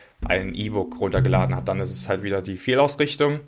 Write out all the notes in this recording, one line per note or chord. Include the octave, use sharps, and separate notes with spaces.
B3
C3
F#3